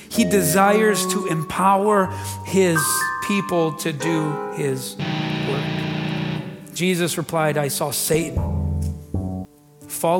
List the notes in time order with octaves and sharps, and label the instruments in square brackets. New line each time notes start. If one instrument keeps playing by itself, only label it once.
[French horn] F2 [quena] D#5
[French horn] F#3 [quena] C#6
[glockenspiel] A#5
[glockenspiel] C6 D6 [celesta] D#6 G6
[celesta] A6
[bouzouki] G#3 C4 A#4 B4
[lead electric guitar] D#3 F#3
[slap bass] E3
E2 D3 G3
F#2